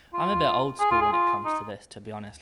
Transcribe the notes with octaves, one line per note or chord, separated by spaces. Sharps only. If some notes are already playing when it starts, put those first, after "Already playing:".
F4
G#4
F4
G#4
F4
D#4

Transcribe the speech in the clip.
I'm a bit old school when it comes to this, to be honest.